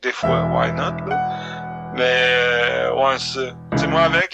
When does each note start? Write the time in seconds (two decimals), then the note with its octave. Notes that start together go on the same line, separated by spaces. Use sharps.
0.23 E1 E2 B2 E5
1.11 F#5
3.72 C#2 C#3 E3